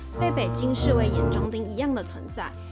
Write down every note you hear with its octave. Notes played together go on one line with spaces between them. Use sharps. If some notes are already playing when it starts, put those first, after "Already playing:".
A#2
D#2 B2
D2 A#2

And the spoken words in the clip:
被北京视为眼中钉一样的存在。